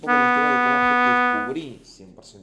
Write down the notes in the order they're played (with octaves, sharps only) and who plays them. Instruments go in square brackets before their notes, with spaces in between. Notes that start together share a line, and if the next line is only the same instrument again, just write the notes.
[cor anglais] B3